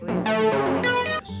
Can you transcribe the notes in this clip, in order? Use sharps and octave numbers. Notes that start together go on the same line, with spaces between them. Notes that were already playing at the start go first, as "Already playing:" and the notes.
B1
A3
C#3
F#2
B4
D#5